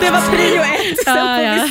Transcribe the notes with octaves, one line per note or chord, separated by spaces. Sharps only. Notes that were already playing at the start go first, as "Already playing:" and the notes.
Already playing: E3 G#3 C#4
C#5